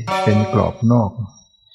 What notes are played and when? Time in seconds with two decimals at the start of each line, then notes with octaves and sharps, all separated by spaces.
0.07 F#3 D5